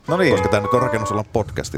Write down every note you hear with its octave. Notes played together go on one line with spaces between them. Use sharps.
B4
G#4
C#6
D4
C#5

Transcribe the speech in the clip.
No niin. Koska tämä nyt on rakennusalan podcasti.